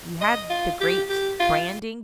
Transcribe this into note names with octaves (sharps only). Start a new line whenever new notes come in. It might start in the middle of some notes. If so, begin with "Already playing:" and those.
D#5
F4
G4
G4
F4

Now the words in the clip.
You had the great branding.